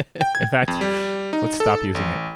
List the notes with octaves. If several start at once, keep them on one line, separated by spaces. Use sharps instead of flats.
G5
G#6
F2
G3
D#4
A4
A1